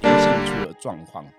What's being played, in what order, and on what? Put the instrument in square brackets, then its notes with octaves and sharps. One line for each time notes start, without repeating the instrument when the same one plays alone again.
[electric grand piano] D3 G3 A#3 [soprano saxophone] D4